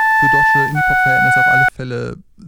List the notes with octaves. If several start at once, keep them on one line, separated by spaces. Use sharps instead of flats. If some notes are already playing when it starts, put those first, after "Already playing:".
Already playing: A5
F#5